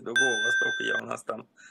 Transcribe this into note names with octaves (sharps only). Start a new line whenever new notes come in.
G6